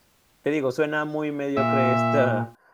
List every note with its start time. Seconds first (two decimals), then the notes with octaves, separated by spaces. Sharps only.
1.57 A#2 E5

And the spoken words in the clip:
Te digo, suena muy mediocre esta,